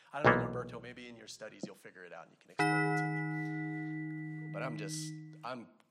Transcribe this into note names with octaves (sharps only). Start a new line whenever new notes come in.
B1 A#2 E3 A#3 B3
D#3 D#4 B6